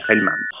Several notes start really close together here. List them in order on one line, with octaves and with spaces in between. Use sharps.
F#6 A6 A#6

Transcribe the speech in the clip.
خیلی ممنون.